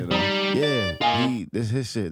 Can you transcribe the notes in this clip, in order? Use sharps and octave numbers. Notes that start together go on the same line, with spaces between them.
G3 D#4 G4 A#5
D5
A#3 F4 D#5 G#5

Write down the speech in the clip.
good, though. Yeah, he this his shit.